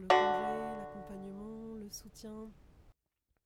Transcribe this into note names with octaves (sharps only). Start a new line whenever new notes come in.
D3 F#4